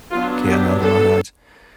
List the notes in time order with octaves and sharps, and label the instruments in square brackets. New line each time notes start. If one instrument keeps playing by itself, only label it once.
[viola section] F#3 B3 D4 F4
G4
A4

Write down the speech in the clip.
Kære Nand Maharaj,